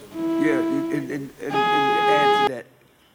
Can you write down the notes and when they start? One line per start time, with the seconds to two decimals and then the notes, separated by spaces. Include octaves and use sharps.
0.16 E4
1.52 G#4